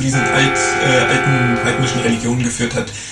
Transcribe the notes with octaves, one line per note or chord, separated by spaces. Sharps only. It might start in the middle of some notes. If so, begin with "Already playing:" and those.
G#2 F3 G4 F#5